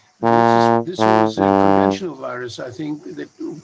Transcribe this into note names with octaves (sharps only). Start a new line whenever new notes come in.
A#2
A2
G2